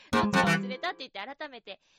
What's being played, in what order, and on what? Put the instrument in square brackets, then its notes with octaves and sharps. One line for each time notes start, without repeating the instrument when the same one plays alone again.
[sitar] G#2 [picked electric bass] A#3
[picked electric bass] G#3
[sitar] F2 [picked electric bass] G3
[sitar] E3 [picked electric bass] G3